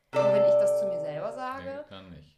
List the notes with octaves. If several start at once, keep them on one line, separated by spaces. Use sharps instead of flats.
C3 A4 D5